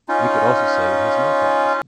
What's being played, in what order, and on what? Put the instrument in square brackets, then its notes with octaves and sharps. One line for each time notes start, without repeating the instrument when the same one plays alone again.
[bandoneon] C#4 D#4 F4